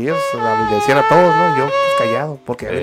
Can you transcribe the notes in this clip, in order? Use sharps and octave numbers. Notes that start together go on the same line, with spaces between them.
C#5
A4
G#4
A4
A4
C#5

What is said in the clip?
y ellos le decían a todos, ¿no? Yo pues callado porque había Sí.